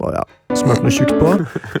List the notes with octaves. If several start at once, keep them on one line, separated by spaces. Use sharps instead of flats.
B3 D4
C#4
D4
A3 C#4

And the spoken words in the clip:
Og ja, Smurt noe tjukt på.